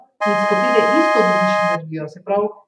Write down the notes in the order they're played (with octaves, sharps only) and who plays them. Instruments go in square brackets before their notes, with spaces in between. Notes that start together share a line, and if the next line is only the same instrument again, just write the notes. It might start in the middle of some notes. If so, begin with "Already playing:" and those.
[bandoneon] D#5 G#5 C6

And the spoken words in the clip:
iz katere isto dobiš energijo. Se pravi,